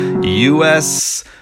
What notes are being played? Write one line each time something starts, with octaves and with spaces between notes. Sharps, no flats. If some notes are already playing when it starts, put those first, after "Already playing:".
Already playing: C#3 F#3
F#3